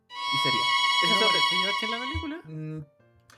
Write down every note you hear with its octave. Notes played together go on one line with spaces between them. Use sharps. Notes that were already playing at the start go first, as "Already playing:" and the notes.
B5 C#6